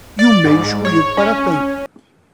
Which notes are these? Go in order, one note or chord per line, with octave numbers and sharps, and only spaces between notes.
D5
G#2
C#5
C#4